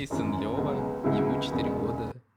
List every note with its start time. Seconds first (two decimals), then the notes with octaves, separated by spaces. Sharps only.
0.10 G#1 F#2 E3 C#4
0.57 C#2 C#3 F#3 B3
1.04 C#2 C#3 F#3 B3 E4
1.52 E1 E2 C#3 G#3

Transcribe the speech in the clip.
есть сын Лева, ему 4 года